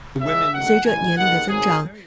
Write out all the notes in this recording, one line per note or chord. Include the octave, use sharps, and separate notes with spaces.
C#2 C#3 G#3 B3 E5
D#2 D#3 F#3 A3 F#5
A1 G#2 E3 G#5
D#2 D#3 G#3 B3 F#5
G#1 G#2 F#3 G#4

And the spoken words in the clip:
Women 随着年龄的增长，